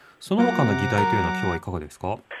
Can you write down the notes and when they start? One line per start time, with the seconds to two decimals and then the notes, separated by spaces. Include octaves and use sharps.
0.38 F#3 A#3 F4 F#5 A#5 D6
0.66 C3
0.98 F#3 A#4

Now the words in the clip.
その他の議題というのは今日はいかがですか？